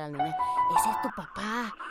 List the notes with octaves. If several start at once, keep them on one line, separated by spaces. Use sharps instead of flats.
F#5
B5
B5
A5